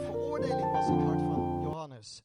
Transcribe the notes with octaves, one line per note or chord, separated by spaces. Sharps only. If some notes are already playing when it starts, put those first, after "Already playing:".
Already playing: F2 D3 F3 D5
A#4
F2 D3 F3 C5
G5
A5
G5
F2 D3 F3
F2 D3 F3